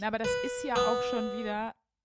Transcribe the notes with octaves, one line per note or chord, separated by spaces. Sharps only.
B4
B3